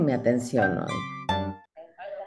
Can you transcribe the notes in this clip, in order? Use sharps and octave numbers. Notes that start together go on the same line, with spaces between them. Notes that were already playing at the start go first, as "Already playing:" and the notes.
A#3 G4 D5
C#3 F#3 C4 F#5 G6
C6 D6 B6
F#2 G3 D4 A#4 F5 A5